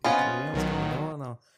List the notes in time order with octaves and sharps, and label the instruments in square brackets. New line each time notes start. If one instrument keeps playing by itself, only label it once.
[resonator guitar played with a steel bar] B3 C5 D#5 [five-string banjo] C#4 F4
[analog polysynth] B1 D#3 F#3